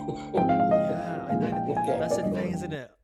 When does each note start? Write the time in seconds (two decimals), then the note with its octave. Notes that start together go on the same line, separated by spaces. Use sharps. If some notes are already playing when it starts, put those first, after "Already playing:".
Already playing: D2 D3 G5
0.37 G#1 G#2 F3 G#3 C4 G5
0.49 F5
0.60 F5
0.71 D#5
1.29 A#1 A#2 G#3 F5
1.52 G5
1.77 G#5
1.88 F5
1.99 D#5
2.11 D5
2.22 G1 F2 D3 G3 D#5
2.53 G5